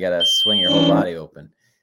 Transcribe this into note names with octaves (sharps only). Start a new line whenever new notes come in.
G7
E3 C#4 D4